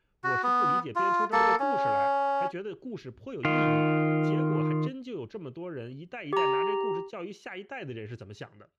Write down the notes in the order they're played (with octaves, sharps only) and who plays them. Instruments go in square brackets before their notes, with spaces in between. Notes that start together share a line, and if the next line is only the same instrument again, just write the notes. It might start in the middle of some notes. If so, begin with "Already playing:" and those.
[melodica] F#4
B3
F4
A#3 A4
C#4
[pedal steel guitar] D#3 F4
[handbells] G4 A#5